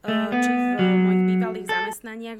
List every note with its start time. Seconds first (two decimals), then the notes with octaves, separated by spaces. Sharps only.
0.08 A3
0.32 B3
0.79 F#3
1.69 A4